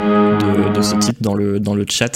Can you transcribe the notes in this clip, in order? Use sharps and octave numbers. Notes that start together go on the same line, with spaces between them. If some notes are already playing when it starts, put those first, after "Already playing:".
Already playing: G#2 G#4